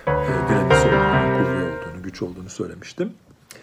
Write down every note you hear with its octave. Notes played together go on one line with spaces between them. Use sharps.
D2 B4 C#5
C3
C3
D2 A#4 C5
G3
C3